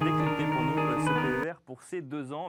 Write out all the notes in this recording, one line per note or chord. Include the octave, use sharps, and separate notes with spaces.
D#3 G#4
D4
A#4
D#3
A#4
D#3
D4 G#4
D#3
B4
B3 A#4